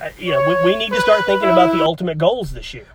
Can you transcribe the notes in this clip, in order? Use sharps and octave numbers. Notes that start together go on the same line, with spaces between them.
C#5
B4
E4